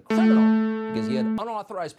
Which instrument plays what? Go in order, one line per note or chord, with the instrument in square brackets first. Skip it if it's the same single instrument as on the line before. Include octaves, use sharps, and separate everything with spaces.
[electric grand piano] A3